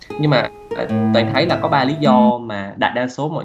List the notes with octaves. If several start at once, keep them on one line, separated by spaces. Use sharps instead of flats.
G#4
A#4
A2
C3
E5
A3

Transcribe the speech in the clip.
Nhưng mà ờ, toàn thấy là có ba lý do mà đại đa số mọi